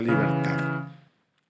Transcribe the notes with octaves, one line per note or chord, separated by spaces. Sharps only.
C#3 E3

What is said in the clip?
libertad.